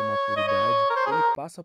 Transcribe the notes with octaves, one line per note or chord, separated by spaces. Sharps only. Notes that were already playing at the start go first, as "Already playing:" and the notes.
Already playing: C#5
D#5
C#5
A#4
C5
G#4
A#4